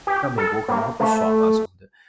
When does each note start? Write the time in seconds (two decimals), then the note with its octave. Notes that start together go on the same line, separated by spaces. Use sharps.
0.07 G4
0.38 A4
0.68 A#3
1.00 A3